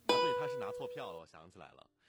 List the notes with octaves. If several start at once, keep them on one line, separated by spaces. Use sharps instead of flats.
B4